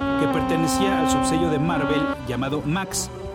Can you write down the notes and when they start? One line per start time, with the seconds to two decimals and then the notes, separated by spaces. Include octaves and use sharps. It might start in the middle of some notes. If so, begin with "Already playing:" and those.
Already playing: C#4
0.30 C4
1.72 C#4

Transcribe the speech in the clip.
que pertenecía al subsello de Marvel llamado Max.